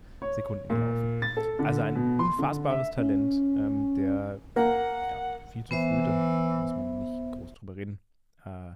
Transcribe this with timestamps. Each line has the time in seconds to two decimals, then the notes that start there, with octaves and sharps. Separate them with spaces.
0.22 C#5
0.70 A#2
1.22 A6
1.37 A4
1.59 D3
1.96 B2
2.19 C6
2.39 D3
2.70 E5
2.98 C#4
4.56 A#3 F#5
5.71 E3 B3 C5 E5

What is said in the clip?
Sekunden gelaufen. Also ein unfassbares Talent, ähm, der ja, viel zu früh, da muss man nicht groß drüber reden,